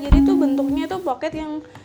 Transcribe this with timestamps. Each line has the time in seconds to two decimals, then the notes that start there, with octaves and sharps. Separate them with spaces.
0.12 C#4